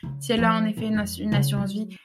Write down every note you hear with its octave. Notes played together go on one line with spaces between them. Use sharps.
C#3
F3
A#2
F2
C#3
F#3